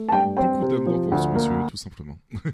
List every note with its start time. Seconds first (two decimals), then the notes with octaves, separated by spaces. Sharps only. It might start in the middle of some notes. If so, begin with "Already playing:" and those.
Already playing: A3
0.09 A5
0.12 G2 G5
0.37 C4 G5
0.62 C3
0.87 F3
1.12 D2
1.35 A#3